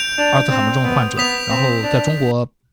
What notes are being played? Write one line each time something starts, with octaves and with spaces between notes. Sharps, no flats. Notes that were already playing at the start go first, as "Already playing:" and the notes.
Already playing: G6 D7 F7
D4
C4
B3
B3 D#6 B6 F7
C4
D4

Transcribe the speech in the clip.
阿尔兹海默症患者，然后在中国，